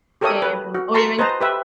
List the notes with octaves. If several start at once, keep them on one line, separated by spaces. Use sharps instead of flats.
G4 A4 A#4 C#5 E5 D#6
B4
F#4
A5 A#5 C6 C#6
B4 C5 D#5 A5 A#5
G4 B4 E5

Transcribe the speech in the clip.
Eh, obviamente,